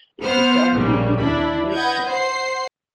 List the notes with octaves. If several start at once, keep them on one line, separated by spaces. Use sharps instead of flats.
B3 C5 F6
A#1 C#3 G3 A#3
D#2 D4 E4 B5
B4 D#5 F#5 G6 G#6
C5 F#5 C7